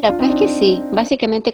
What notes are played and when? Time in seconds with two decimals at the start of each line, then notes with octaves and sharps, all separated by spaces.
0.09 D4 F4
0.19 C4 D#4
0.29 D4
0.41 D4